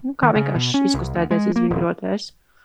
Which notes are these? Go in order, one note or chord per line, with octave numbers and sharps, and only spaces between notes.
D#3
C#3
B2
C#4
C2
D2
G#3
A#3
D#1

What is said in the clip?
Mm -hmm. nu, kā vienkārši izkustēties, izvingroties.